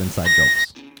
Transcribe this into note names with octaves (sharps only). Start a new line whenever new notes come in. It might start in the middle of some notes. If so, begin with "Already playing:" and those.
A#6